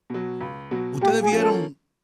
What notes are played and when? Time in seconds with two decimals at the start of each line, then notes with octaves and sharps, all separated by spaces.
0.10 B2 F#3
0.41 C#2
0.71 B2 F#3
1.01 A#2 G4
1.23 G#4
1.32 F3 A#3 C#4
1.43 A4